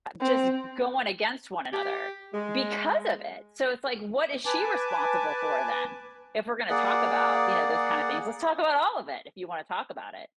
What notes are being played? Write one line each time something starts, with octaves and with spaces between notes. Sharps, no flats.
C4
G4
G#3
B4 G#5 A5 D6
A#3 G#4 D5 F#5